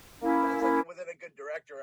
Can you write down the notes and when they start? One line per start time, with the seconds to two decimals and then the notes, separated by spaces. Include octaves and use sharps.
0.22 A#3 C#4 E4
0.61 A#3 C#4 E4